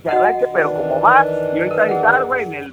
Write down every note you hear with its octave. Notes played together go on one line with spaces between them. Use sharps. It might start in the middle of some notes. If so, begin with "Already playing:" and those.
F#4 D#5 F#5
D#3 E3 D4
A#4 B4
G#4 F#5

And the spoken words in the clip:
se arranque, pero como va, y ahorita de estar, güey, en el